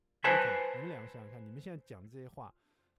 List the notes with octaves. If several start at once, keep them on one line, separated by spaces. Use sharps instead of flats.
B4 C5 G#5 A5 B5